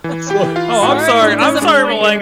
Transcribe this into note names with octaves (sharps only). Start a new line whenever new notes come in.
E3
G4 G5
E3
F4 F5
A2 F#4 F#5
A2 D4 D5
C#4 C#5
G#3 D4 D5
G#3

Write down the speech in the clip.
so, Oh, I'm Sorry sorry. I'm sorry, disappoint.